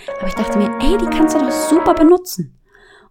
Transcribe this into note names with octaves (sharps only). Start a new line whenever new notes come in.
C#5
C#5
A#3
C#5
A#3
A#3
A#3
D#4
F#4
D#4
C#5
D#4
E4
E4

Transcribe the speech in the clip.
aber ich dachte mir, ey, die kannst du doch super benutzen.